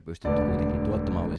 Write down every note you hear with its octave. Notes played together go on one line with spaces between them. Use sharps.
E1 D2 D3 B3 D5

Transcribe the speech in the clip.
pystytty kuitenkin tuottamaan, oli